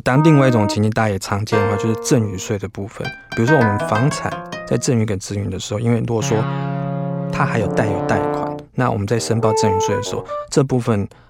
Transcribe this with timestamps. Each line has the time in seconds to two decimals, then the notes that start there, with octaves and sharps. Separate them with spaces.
0.15 D#4
1.52 A#3 C5 A5
3.05 G5
3.32 G5
3.47 D#4
3.61 B3
3.80 E3
3.95 C5
4.11 C#5
4.31 F3
4.52 D#5
6.22 C#3 F3
7.58 F2 D3
9.17 D#2
9.42 A4
9.89 B4
10.06 F#2
10.28 D5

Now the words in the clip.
当，另外一种情形，大家也常见的话，就是赠与税的部分。比如说，我们房产在赠与给子女的时候，因为如果说他还有带有贷款，那我们在申报赠与税的时候，这部分